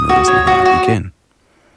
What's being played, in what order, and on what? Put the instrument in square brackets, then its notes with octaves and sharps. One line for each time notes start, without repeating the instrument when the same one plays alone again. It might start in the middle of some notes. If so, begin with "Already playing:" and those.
Already playing: [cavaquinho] D#6
F#4
C#5
F#4
F#4